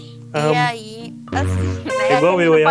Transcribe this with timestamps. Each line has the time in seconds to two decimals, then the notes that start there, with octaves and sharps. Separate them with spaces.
1.32 F#2
1.89 C5